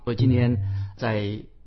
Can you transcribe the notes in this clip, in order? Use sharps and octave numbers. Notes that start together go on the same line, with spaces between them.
A#2
G2
B2
G2